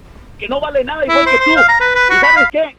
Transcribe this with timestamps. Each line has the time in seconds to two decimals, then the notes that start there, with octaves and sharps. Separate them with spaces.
1.08 E4
1.26 C5
1.40 C5
1.56 F5
1.68 A#5
1.80 B4
1.95 B4
2.10 F#4
2.23 B5
2.36 F5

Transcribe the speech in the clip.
que no vale nada igual que tú. ¿Y sabes qué?